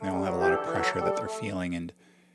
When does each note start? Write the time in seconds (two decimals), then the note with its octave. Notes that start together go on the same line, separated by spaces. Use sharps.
0.01 A3
0.13 G3
0.26 F#3
0.38 E3 G4
0.50 D3 A4
0.67 E3
0.76 F#3
1.01 G3
1.25 A3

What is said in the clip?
They all have a lot of pressure that they're feeling, and